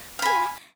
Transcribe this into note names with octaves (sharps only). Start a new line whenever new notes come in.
F5 G#5 B5